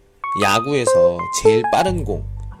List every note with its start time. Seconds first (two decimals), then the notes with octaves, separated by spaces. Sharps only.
0.24 C#6
0.42 D#6
0.87 C5
1.19 C6
1.45 A4
1.64 G#5
1.88 G1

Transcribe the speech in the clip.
야구에서 제일 빠른 공